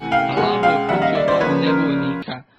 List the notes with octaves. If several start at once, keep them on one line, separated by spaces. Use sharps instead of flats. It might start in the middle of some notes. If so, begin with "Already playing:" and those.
Already playing: C3 E3 A3 F#5 G#5
F5 G5
B2 G#3 F#5 G#5
F5 G5
D#3 G3 A#3 E5 F#5
D#5 F5
D5 E5
C5 D5
C#3 F3 A#3 B4 C#5
A#4 C5